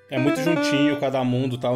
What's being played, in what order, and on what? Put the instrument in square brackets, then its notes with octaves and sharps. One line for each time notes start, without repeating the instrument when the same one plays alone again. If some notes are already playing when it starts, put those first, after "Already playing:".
[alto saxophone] D#4
E4
C4
D#4
D4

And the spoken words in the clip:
É muito juntinho, cada mundo tal.